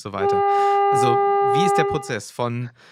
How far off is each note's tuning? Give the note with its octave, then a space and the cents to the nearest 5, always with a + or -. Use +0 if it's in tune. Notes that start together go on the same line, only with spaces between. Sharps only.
G4 +40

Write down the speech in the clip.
so weiter. Also wie ist der Prozess von,